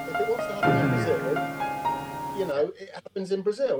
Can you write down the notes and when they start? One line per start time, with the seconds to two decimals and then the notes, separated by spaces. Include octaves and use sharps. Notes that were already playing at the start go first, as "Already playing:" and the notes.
Already playing: D#2 C#3 F5
0.14 F5
0.39 D#5
0.63 D#2 C#3 F3 G#3 F5
1.36 F5
1.60 G#5
1.85 A#5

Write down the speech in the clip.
If it wants to happen in Brazil, you know, it happens in Brazil.